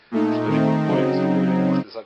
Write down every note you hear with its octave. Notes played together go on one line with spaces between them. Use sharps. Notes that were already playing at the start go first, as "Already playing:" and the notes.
A#2 A3 D#4
D#3 A3 C4 D#4
C#3 F#3 C4 D#4